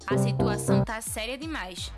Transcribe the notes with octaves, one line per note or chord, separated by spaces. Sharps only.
C3 G3
C2
C3 G3